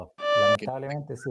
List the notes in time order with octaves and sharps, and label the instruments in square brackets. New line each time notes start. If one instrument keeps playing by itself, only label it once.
[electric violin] D5